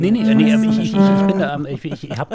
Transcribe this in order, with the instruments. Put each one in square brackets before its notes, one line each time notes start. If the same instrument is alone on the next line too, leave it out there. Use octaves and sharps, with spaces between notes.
[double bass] A3
G3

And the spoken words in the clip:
Nee, nee, ich, nee, weiß, ich, ich, ich, ich bin da, ähm, ich, ich habe